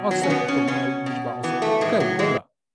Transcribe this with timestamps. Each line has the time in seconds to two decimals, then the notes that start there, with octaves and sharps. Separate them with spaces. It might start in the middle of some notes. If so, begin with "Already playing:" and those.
Already playing: B2
0.11 F#3
0.23 C#4
0.30 B2 B3
0.48 C#4
0.68 B2 C#4
1.06 B2
1.43 E3 B3
1.62 A3
1.81 A2 G#3
2.00 F#3
2.19 E3 G#3